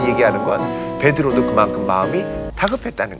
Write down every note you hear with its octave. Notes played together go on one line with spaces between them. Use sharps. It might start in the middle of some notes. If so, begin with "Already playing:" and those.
Already playing: A#2 G3 C4 C#4
F#3 B3 E4
F#3 B3 D#4
D#3 G#3 C#4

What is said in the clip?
얘기하는 건 베드로도 그만큼 마음이 다급했다는